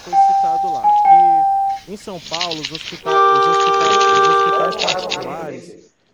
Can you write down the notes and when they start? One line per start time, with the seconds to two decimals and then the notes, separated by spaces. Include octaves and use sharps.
0.13 G5
0.84 G#5
1.05 G5
3.06 G4 A#4